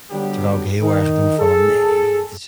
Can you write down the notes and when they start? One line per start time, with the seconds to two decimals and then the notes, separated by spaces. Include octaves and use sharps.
0.10 D3 F#3 G3 B3 G4
0.80 D#3 D#4
1.37 G#4 A4